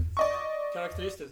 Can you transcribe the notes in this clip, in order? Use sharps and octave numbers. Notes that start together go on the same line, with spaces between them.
D5 D#5 C#6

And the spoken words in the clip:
Karaktäristiskt.